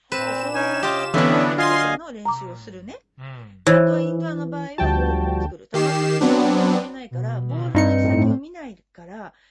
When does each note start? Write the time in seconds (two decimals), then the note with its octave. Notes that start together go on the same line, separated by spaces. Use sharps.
0.12 C4 B4 E7
0.54 C#4 D#4 G#5
0.83 F4 G4 D#5 D6
1.14 D3 E3 F#3 B3 C#4 D4 E5
1.58 F4 D#5 F5 G#5 C6
2.25 A#5 D6
3.67 E3 C5 C#5 E6
4.78 D2 F3 G3 F#4 G5 A5
5.74 D#3 G4 C7 E7
6.21 F#3 B3 C4 D4
7.11 B2
7.74 G2 C4 D#4 C#7
8.04 A2